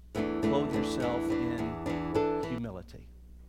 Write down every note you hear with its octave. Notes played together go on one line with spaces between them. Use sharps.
E2 E3 A3 D4
E2 E3 A3 D4
E2 E3 A3 D4
E2 E3 D4
E2 E3 D4
E2 E3 D4
E2 E3 D4
E3 D4 A4
E3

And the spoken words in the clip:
Clothe yourself in humility.